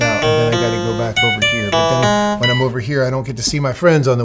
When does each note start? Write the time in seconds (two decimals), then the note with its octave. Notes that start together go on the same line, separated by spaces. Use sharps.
0.01 D4
0.22 D#3
0.53 F3
1.17 F#5
1.42 D5
1.73 E3
2.03 G#3
2.43 B5